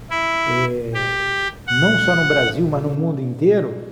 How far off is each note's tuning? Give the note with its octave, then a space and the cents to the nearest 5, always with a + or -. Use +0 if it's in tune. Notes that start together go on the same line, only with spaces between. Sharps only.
E4 +0
G4 +10
F#5 -5